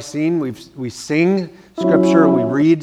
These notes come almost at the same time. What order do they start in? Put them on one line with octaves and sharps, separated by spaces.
E4 F#3 C#4